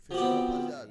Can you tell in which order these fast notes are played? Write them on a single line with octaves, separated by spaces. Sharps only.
F3 F#4 G4 B3 C4